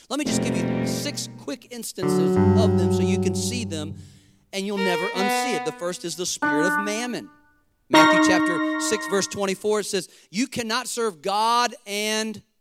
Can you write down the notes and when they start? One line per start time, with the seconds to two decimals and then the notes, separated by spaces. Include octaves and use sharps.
0.25 F1 B2 G3 A#3
2.03 D3 F#3
2.36 G2
4.77 A#4
5.15 B3
6.42 D4
7.94 D#4 C6 C#6 F6 A#6